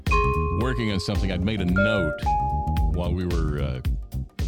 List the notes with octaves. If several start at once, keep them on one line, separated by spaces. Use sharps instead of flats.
G#4 C6 C#6 D#7
D5 F6
G#5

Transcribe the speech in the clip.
working on something. I'd made a note while we were uh,